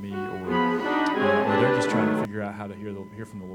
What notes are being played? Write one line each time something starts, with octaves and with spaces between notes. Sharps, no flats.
F#4
F3 B3 G#4 B5
D4 D#4 F#4 B5
G#3 C4 G4 C#5 G#5
C4 D4 G4 B4 A5
D#3 F#3 A3